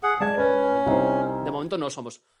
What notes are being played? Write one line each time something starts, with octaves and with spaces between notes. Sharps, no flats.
G#4 F#5
G#3 D5 A5 G#6
C#4 B4
C2 D#4 C5